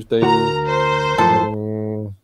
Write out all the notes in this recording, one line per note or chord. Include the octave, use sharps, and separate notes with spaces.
D2 F#4 A#4 F#5 A#5
C5
F#2 A2 F3 A4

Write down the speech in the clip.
w tej, mm,